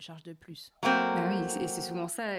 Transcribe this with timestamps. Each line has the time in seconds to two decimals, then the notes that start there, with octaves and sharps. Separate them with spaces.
0.83 F#3 A3 A#3 C4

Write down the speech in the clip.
charge de plus. Bah oui, et c'est souvent ça.